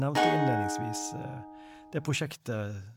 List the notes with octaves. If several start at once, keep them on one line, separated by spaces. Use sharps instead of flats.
D#4 G#4 F#5 C#6